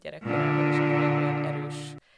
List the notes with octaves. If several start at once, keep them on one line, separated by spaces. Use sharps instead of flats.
A#2 D3